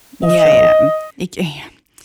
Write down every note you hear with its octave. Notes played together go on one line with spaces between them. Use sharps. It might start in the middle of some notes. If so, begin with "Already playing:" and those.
D#5